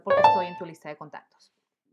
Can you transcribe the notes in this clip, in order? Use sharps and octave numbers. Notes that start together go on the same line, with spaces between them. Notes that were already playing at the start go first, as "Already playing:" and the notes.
C#5
D5
A5